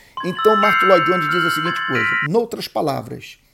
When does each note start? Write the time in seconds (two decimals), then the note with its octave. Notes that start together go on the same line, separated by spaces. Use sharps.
0.17 C6 G#6
0.35 E6 A6 F#7
0.62 E6 F6 G6 C7 C#7 F7
1.29 F6 F#7
1.66 C6 G#6 A6
1.95 F6 A#6 B6 D7 D#7 F7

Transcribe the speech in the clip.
Então, Martin Lloyd Jones diz a seguinte coisa: noutras palavras,